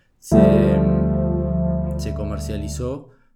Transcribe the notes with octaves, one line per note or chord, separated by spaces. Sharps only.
D2 F3 G3 A3 E4